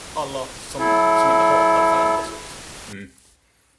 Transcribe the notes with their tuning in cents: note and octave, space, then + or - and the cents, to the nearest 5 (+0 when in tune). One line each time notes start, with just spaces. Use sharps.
F#3 +0 E4 +0 A4 -35